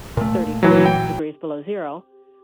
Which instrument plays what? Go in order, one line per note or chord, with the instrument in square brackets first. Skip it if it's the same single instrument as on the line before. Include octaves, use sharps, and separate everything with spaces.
[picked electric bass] A#2 A3
[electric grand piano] E3 F#3
G5